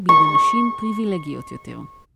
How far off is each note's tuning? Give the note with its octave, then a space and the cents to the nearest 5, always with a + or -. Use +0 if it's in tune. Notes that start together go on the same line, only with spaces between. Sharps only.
C#6 -25